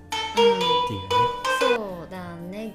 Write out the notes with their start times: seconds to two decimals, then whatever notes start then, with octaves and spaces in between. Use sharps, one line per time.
0.12 A4
0.37 A#4
0.61 B4
1.11 B4
1.45 C5
1.61 B4